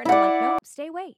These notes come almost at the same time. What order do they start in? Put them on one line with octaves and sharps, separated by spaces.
E4 F#5 D5